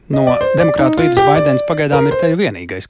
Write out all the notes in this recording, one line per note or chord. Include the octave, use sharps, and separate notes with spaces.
D#5
D5
C5
D5
D#4
F4
G4
D5
A#4
C5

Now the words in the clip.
No demokrāta vidus Baidens pagaidām ir te vienīgais